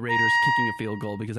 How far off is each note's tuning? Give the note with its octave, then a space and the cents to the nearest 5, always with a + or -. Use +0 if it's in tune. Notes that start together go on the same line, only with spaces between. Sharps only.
A#5 +20